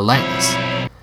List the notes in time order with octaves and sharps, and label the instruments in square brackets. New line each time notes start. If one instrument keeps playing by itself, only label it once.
[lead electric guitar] B1 C#5 [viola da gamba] F3 G3 C4 [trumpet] E4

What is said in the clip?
lightness.